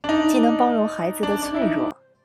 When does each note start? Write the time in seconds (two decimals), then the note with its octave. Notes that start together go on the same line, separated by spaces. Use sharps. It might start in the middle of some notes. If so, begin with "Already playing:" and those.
0.04 D4
0.09 D#4
1.23 D4
1.42 D4
1.54 E4
1.61 D#4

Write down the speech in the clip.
既能包容孩子的脆弱，